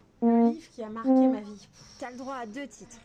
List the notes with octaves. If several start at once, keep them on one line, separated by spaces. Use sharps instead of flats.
A#3
C4